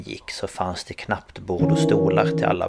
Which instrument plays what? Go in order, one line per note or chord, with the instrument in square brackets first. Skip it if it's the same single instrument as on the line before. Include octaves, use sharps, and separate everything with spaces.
[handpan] D#3 E3 C#4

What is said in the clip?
gick så fanns det knappt bord och stolar till alla